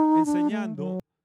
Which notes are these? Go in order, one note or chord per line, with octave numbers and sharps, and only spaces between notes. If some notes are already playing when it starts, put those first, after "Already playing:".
Already playing: D#4
D4
A3
F#3